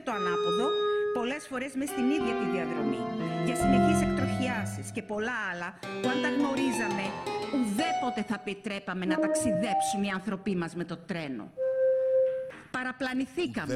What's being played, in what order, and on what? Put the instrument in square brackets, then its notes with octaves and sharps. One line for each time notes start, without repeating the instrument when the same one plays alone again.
[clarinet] G#4 [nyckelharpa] D#6
[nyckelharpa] G4 [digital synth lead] F#5
[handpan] B3 [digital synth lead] F4
[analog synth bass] A3
[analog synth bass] E3 [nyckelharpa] E5
[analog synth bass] F1 [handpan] G3 F5
[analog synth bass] G#2 [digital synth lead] F#5
[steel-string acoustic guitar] G3
B3
A#4
F4
A5
E3
F2
G#4
A3
F#5
[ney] D#4
D#5
G5
[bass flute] C5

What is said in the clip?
το ανάποδο, πολλές φορές μες στην ίδια τη διαδρομή, για συνεχείς εκτροχιάσεις και πολλά άλλα που αν τα γνωρίζαμε, ουδέποτε θα επιτρέπαμε να ταξιδέψουν οι άνθρωποι μας με το τρένο. Παραπλανηθήκαμε.